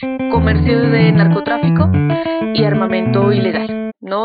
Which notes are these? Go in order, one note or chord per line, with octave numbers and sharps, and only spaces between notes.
C4
C4
E2
D3
C4
D3
E3
E3
D4
D4
E3
F#2
D3
E4
E4
A3
D3
A3
A3
B2
A3
A3
A3
A3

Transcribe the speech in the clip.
comercio de narcotráfico y armamento ilegal. ¿No?